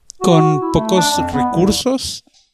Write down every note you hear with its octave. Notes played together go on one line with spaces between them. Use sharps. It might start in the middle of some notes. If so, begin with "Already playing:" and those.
F#4
E4
A3
D4
F2
B3
C2